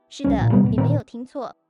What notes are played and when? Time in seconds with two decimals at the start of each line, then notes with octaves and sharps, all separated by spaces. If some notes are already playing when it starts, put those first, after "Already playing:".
0.24 C2 C#4
0.38 A#1 A#2
0.52 D#2 C3 G3 B3
0.64 D1 B2
0.78 A#2 D#3 C4